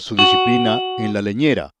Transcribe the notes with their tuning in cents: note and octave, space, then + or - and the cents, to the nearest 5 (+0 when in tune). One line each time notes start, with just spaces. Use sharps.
F#4 +5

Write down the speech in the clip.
su disciplina en la leñera,